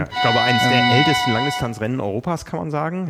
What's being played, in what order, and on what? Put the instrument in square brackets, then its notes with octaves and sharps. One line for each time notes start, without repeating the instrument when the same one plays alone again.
[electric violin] F#5 B5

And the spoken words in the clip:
Ja, ich glaube, eines ähm, der ältesten Langdistanzrennen Europas, kann man sagen.